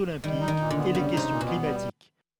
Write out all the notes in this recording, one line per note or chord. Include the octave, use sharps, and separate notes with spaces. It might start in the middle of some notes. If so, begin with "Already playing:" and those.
D#3 G3
D#4
D#3
A#2
D3
B3
C#3 G3
C3 D#4
A#2
B2
B3
G3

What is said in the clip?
olympiques et les questions climatiques.